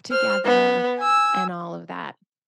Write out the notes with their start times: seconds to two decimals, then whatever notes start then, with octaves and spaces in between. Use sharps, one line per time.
0.11 C5 F6
0.45 B3
0.99 G#5 E6